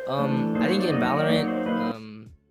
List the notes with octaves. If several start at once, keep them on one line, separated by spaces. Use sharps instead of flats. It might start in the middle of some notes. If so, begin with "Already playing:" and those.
Already playing: C5
E3 A3 D4
F#3 A#3 D#4 C5
C#5
D5
F#3 A#3 D#4 D#5
C#5
D5
F#3 A#3 D#4 C#5
C5
F#3 A#3 D#4 B4